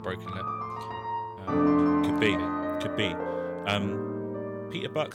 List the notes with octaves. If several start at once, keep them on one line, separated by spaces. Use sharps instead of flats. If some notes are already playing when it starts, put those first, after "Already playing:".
Already playing: A2 F3 A3
D6
D#6
D6
C6
A#5
A#5
F2 D3 A3 D4 D6
C6
C6
C6
D#5
D#5
D5
A#4
C5
A2 G3 A#3 D#4
D5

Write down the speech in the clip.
broken lip. Um, could be. be. Could be. Um, Peter Buck